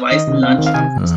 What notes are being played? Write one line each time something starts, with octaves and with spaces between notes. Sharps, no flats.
D#3 D#5
C3
C4 F5
D#3
F5
C3 G#5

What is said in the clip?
weißen Landschaft ist